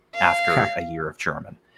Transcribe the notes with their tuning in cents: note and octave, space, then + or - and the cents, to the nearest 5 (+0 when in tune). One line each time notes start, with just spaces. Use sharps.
F5 -20